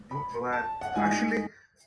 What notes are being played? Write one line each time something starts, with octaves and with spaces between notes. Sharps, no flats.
B5
A5
F#5
A2 G#3 D#4 G#5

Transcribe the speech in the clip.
But actually,